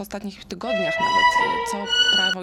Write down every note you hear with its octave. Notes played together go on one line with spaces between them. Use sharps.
E5
B5
A#4
F#6